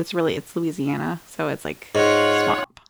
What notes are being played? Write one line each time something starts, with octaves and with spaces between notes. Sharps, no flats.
G#2 F4 C#5 F#5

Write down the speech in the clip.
it's really, it's Louisiana. So it's like swamp,